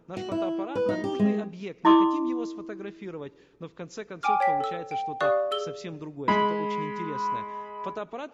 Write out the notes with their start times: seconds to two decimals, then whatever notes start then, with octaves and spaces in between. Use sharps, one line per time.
0.17 F#4
0.32 E4
0.75 B4
0.89 D#4
1.04 G4
1.19 G#3
1.85 E4 D#5 C6 D6 D#6
4.23 G5 G#5 D6 F6
4.40 C#5 G5 B6
4.60 A4 E6
4.91 G5
5.21 G4 D5 F5 C#6 D#6 F#6
5.51 G#4 E6 G7
6.28 G#3 B5